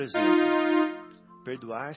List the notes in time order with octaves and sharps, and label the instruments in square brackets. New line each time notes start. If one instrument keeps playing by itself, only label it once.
[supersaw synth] D#4 F4